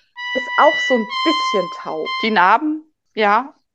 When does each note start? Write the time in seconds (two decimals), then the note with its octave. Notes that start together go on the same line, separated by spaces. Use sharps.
0.17 B5
0.49 B5
1.11 C6
2.06 C6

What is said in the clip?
ist auch so ein bisschen taub. Die Narben, ja,